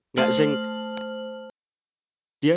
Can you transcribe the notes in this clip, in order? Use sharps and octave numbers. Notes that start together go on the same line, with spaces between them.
A3 C5 A5 F6 F#7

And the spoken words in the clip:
nggak sing dia